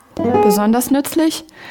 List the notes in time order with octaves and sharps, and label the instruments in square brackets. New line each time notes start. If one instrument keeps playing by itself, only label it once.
[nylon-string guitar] E4
A#3
B3
G#4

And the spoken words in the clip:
Besonders nützlich,